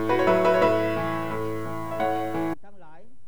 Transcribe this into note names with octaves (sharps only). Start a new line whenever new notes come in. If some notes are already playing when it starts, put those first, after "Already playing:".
Already playing: A2
F#4 B4
C#5
F#3 B4 E5
B4 E5
C#5
A2 B4 E5
E3
A2
E3
E5
A2 C#5 F#5
E3